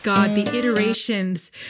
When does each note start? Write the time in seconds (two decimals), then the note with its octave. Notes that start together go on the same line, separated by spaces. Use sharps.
0.16 G#3
0.46 D4
0.76 G3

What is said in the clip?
God, the iterations